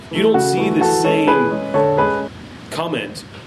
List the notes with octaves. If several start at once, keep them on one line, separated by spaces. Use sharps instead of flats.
E3 A3
C#3 F#4
E3 A3
E3 F#4 A4
G#3 C#4 A4 C#5
E3 G#4 B4
G#3 C#4
D3 A4 C#5
G#3 C#4 G#4 B4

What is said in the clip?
You don't see the same comment